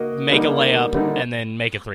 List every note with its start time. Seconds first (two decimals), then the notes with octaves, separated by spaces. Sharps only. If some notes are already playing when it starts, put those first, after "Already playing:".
Already playing: A#3 F#4 A#4 D#5
0.30 D3 G3 A#3 D#4
0.94 D3 G3 A#3 D#4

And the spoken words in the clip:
make a layup, and then make a three.